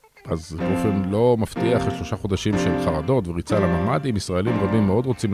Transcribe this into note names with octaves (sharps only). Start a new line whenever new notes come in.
F2 F3 C4
C3 F3 A#3
F2 C3 F3 D4
G2 F3 D4
A#2 F3 A#3 D4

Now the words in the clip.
אז באופן לא מפתיע, אחרי שלושה חודשים של חרדות וריצה לממ"דים, ישראלים רבים מאוד רוצים